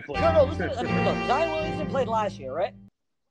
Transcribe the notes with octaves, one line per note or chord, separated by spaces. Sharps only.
G1 F2 D3 G4
A1 A2 F3 A#3 G4
G1 G2 F3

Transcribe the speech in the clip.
he played. No, no, listen. I mean, look, Zion Williamson played last year, right?